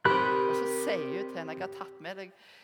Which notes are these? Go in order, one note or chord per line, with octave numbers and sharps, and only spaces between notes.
C3 D#3 G4 B5 F#6